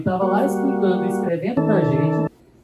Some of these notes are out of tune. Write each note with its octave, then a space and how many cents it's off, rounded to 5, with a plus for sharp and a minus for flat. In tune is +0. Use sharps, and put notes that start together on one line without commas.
G3 +0 A#3 +10 F#4 +0
D#3 +40 D4 -40 A4 +0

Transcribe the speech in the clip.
estava lá explicando, escrevendo para a gente,